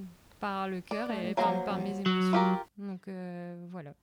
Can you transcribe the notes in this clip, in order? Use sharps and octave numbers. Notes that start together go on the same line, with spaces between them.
D5
F#3 A#3 C5
F#3
F4 G4 A#4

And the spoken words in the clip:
par le cœur et par, par mes émotions. Donc euh, voilà.